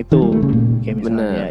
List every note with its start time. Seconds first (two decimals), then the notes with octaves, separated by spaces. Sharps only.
0.12 D#3
0.22 G3
0.32 A3
0.43 C#3
0.53 A#2